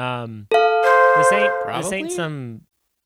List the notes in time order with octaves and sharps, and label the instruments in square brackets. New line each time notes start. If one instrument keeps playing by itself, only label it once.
[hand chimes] A4 F5
[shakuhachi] C5